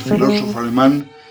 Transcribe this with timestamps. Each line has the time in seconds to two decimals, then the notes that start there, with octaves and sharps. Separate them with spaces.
0.06 C3
0.11 G#3
0.16 E3
0.21 G#3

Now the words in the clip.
filósofo alemán